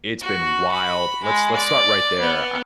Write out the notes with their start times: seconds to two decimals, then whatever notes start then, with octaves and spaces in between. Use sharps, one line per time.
0.21 F#4
0.72 B5
1.23 G#3
1.56 D5
2.19 B3